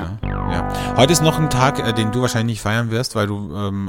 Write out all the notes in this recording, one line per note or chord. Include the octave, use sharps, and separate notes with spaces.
G1 B3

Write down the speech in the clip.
Ne? Ja. Heute ist noch ein Tag, äh, den du wahrscheinlich nicht feiern wirst, weil du ähm,